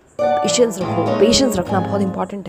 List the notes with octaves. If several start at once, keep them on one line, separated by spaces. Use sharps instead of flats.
D5 F#5 A5
E3
A2 E3 G#3 E4 F4
G#3 A3 C#4 D#4 C#5
F2 G#2 G3 G#5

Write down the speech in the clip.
पेशेंस रखो पेशेंस रखना बहुत इंपॉर्टेंट